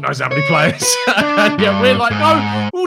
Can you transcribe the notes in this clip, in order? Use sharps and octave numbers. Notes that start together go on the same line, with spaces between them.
C#5
B4
D4
G2
G#2